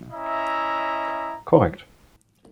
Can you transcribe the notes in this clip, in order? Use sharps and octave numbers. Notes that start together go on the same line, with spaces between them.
C#4 E4 D#5 E5 A#5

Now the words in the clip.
Ne? Korrekt.